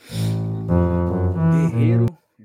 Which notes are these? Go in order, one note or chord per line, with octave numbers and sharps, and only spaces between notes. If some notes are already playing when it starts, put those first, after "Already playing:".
A1
F2
F#2
E3
A#2